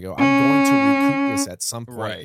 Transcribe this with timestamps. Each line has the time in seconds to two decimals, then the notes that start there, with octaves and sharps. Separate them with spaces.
0.18 C#4